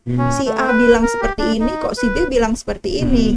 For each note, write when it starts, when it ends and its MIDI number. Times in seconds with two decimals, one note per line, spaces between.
0.18 0.41 61
0.46 0.66 57
0.68 0.94 71
1.03 1.21 70
1.21 1.33 67
1.39 1.52 62
1.60 1.86 63
1.97 2.28 71